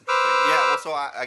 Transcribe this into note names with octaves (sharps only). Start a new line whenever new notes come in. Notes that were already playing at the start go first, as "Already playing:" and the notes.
B4 C5 D6 E6 F6